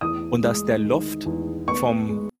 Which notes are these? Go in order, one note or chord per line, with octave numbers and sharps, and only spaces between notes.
E2 D#6
G#3
D#3
E2
B3 C#6
G#3